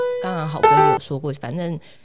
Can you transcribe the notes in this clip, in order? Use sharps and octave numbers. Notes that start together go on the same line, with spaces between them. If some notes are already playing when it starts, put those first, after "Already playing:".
Already playing: B4
A4
G4